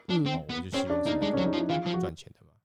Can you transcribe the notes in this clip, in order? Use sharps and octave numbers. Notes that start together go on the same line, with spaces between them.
D4
C4
B3
C4 C#4
D4
A#3 D#4
G#3 D4
C#4
F#3
D#4
F3
E4
E3 F4
F3
F#4